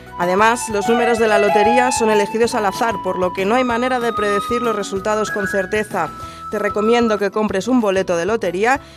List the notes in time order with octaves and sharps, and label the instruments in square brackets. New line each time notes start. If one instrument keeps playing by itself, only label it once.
[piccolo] B5
A5
F#5
E5
E5
E5
G#5
A5
A5
B5
D#6
E6
G#6
F#6
G#6
E6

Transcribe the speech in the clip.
Además, los números de la lotería son elegidos al azar, por lo que no hay manera de predecir los resultados con certeza. Te recomiendo que compres un boleto de lotería